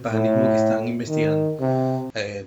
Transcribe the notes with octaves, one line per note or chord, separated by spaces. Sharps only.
A2
D#3
C3